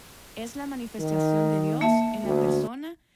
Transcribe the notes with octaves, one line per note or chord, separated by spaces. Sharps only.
D#3
A#3 E5 A5
D2